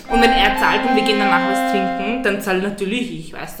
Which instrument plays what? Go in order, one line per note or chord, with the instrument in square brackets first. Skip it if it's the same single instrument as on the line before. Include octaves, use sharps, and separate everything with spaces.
[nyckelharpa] C4 [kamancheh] G5
[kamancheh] A5
G5
G5
F5